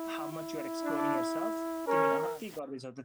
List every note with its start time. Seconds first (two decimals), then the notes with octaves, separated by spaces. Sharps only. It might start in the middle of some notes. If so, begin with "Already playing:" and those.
Already playing: E4
0.32 E4
0.83 D4
1.87 C#4 A#4